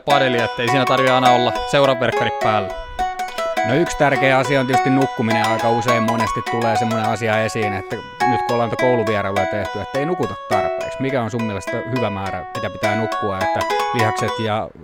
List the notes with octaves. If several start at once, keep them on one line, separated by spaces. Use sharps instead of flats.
E4 F#5
B4
F#4 B5
C#6
C#5
B5
E4 F#5
B4
E4
G#4 C#5
F#4 E5
B4
F#4 F#5
F#5
B4
E5
E4 F#5
B4
F#4
B4
F#4 F#5
B4
E4 G#5
B5
B4 G#5
E4 C#6
B5
B4 B5
C#6
F#4 B5
G#5
B4 F#5
E5
F#4 F#5
C#5
F#4
B4
F#4 G#5
C#5
E4
C#5
E4 F#5
B4
F#4
C#5
F#4 E5
B4
E4
B4
E4
B4
F#4
C#5
E4 F#5
C#5
E4 G#5
B5
G#4 B4
C#6
F#4 B5
C#6
B4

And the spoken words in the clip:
padelia, ettei siinä tarvitse aina olla seuraverkkari päällä. No yksi tärkeä asia on tietysti nukkuminen. Aika usein monesti tulee semmoinen asia esiin, että nyt kun ollaan kouluvierailuja tehty, että ei nukuta tarpeeksi. Mikä on sun mielestä hyvä määrä, mitä pitää nukkua, että lihakset ja